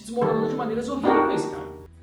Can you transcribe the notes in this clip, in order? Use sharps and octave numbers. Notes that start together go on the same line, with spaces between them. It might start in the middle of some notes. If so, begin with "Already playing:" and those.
D#3 G3 A4
D4 D#4 F#4 G4 A#4